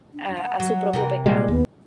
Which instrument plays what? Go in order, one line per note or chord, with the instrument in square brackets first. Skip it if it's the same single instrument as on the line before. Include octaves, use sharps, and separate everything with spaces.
[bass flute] D4
F#5
[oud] F#3
C3 E3 A#4
[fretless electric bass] A#2 G3 G#3
[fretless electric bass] D#2 [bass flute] B3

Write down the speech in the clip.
a, su propio pecado.